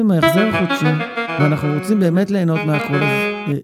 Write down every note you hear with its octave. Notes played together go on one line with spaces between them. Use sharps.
E4
F#3
E3
C#4
B3
A#3
A#3
E3
F#3
F#3
G#3
G#3
A#3
F#3
G#3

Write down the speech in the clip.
עם ההחזר החודשי, ואנחנו רוצים באמת ליהנות מהכל, אז אה,